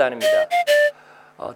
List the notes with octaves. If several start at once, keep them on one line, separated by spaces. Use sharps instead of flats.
D#5
F5
D5